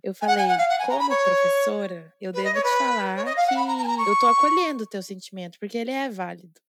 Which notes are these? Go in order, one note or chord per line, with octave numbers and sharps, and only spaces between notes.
G#5
F#5
G#5
F#5
F5
F#5
G#5
A#5
B5
C#5
B4
D#5
C#5
B4
C#5
D#5
F5
F#5
B5
A#5
A#5
G#5
A#5
C#6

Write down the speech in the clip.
Eu falei: como professora, eu devo te falar que eu tô acolhendo o teu sentimento, porque ele é válido.